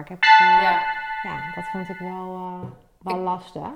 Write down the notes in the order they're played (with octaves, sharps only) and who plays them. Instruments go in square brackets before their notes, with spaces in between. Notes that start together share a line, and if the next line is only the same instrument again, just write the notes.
[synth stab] A5 F#6 B6 C7